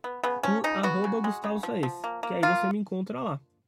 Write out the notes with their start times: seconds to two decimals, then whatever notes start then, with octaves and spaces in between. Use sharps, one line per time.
0.04 B3
0.24 C#3 B3
0.43 F3 C#4
0.64 C#3 D#4
0.83 B3 F#4
1.04 C#3
1.24 G#3
1.44 C#3
1.63 F3
1.83 F3
2.04 A#3
2.23 A#3
2.43 A#3 F4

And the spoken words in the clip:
por arroba Gustavo Saez, que aí você me encontra lá.